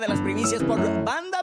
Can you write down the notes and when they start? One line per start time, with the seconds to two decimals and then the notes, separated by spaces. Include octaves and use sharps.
0.08 G1 G2
0.44 A2 E6
0.60 C2 C#3 E3
0.77 F#2 A2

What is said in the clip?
de las primicias por Banda